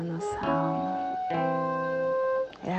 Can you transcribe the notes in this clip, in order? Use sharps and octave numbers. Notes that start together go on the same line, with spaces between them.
G#4
C#4 E4 F#5
E3 C4 C5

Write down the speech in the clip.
nossa alma, é